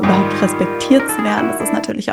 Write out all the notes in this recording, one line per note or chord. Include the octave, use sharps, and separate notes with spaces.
G#2 D#3 G3 F4 G4
A#4
A4
G#4
G4
E4 F#4
D4 E4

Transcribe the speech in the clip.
überhaupt respektiert zu werden. Das ist natürlich